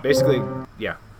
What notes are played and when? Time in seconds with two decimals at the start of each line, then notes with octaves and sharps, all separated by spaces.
0.09 C4
0.17 C3 C#4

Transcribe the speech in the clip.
basically yeah.